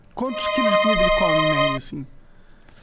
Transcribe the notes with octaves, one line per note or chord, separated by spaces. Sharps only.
D#5 C6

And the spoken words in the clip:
quantos quilos de comida ele come em média, assim?